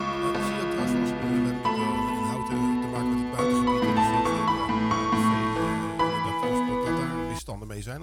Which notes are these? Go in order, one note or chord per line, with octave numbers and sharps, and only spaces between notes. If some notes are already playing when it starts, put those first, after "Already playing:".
Already playing: C#2 C#6
C#2
B2
B2
A3 B5
A3
B2
B2
B3 C#6
B5
A2
A5
E3 C#6
B5
A2
C#6
A2
E3
E3 B5
B3
E3